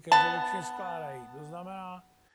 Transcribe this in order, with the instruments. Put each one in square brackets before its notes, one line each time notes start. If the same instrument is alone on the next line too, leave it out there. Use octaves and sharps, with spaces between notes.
[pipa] B3 A5